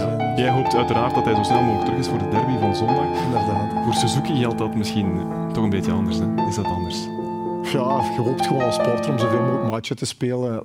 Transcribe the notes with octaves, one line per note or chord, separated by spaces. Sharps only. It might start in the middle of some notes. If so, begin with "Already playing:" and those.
Already playing: D3 E5
F2 F#5
F3 G5
A5
F2 G#5
G#5
D3
G#5
F2
G#5
G5
F3 G#5
F2
D3
F2 A5
F3 G5
F2 G#5
E3 A5
G#5
A2
G#5
A2
G#5
G#5
E3 G5
E3
A2
A2
E3
E3
A2
A2
E3
F3 A5
A2 A5
A2
F3
F3
A2
A5
A2 G#5
F3
G5
F3
D#5
A2 D5
A2
C#5
F3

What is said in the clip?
zijn. Dus. Jij hoopt uiteraard dat hij zo snel mogelijk terug is voor de derby van zondag. Inderdaad. Voor Suzuki geldt dat misschien toch een beetje anders. Hè? Is dat anders? Ja, je hoopt gewoon als sporter om zoveel mogelijk matchen te spelen.